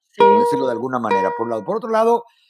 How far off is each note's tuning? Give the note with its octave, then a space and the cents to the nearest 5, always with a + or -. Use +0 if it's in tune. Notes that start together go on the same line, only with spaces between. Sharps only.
A#4 +35
A#4 +40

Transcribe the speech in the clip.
por decirlo de alguna manera, por un lado. Por otro lado,